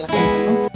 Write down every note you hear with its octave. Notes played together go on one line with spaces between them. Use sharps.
G#3 B3 E4